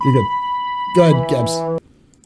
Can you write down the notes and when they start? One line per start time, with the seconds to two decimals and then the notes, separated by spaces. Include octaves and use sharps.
0.01 B5
1.06 E3